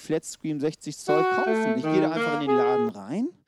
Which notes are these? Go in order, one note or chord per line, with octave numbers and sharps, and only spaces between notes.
F#4
A3
D#3
A#3
G#4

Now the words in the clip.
Flatscreen 60 Zoll kaufen. Ich gehe da einfach in den Laden rein,